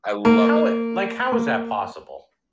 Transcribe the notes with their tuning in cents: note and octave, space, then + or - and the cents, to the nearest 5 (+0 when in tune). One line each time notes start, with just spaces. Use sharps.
A#3 -20
A#3 -15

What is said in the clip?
I love how it. Like, how is that possible?